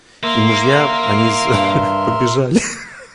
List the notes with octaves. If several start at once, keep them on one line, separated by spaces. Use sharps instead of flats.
A#3 A#4 E5 C6
G2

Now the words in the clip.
и мужья, они побежали.